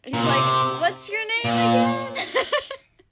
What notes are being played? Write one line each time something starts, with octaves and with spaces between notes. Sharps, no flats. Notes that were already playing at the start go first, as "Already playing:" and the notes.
A#2
C3
A#2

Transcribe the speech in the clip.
He's like, "What's your name again?"